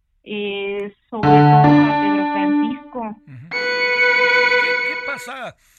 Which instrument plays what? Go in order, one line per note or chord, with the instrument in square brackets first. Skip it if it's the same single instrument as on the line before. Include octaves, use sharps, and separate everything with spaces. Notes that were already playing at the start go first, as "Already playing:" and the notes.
[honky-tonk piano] D3
D4
[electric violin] B4 C#7